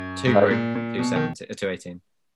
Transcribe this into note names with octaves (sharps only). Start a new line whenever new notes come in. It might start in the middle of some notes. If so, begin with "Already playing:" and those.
Already playing: F#2
G#2
A#2
A#2
B2
D#3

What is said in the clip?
two So- broke two seventy, uh, two eighteen.